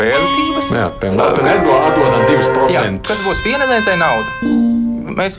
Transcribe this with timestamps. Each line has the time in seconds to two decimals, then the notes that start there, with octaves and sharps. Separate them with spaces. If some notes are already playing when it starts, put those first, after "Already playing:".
0.11 C#4 C#6
1.09 F#2
1.40 F4 G4
1.81 C3 A#4 C5
3.06 C5
4.42 A#3 D4